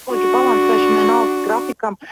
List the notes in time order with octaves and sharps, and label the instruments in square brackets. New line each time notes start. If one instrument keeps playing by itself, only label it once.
[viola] D4 F#4